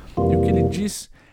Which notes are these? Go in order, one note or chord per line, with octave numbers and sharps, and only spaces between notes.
F2 C3 E3 G3 A#3 F4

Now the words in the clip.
E o que ele diz